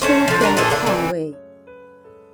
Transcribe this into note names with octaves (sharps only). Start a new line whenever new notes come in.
A3 C#4 C5
D3 F3
D4 A#4 G#5 A#5
A#2 E3 G#4 A4
D3 D4 F5
E3 C4